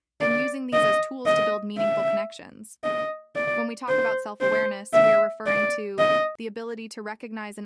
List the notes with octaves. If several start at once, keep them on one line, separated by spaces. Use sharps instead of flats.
D5
D#5
D#5
E5
D#5
D5
C5
C5
E5
D5
D#5